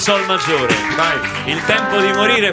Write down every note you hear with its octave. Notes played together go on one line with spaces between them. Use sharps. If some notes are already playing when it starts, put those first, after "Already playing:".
A4
G#4
D#4
D4
B3
C4